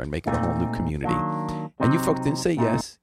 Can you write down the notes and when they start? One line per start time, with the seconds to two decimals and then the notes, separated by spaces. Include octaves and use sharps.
0.26 A#2 A3 C4 D#4
1.04 D#3 F#3 A#3 D4
1.80 C3 F#3 C4 D#4
2.57 A#2 A3 D#4